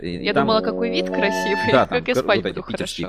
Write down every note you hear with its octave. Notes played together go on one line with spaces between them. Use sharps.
F#2
E5 A5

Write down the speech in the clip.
Я там, думала, какой вид красивый, да, там, как я спать вот буду эти хорошо.